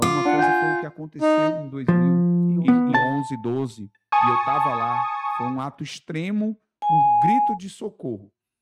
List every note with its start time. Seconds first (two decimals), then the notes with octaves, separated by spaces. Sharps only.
0.02 F4 D6
0.25 D4 F#5
0.39 F#5 G#5 G6
1.21 D#4
1.88 F3
2.68 B3
2.94 A5
4.12 G#5 A5 C#6 D#6
6.82 G#5